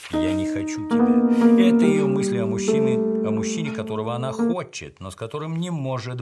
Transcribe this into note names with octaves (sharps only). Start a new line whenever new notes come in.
D#4
A#3
B3
A#3
G3
A3
A#3